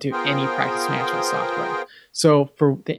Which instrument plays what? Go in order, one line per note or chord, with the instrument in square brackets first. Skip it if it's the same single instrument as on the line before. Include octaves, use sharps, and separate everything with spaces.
[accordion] B3 F4 G#4 A#4 C5 G5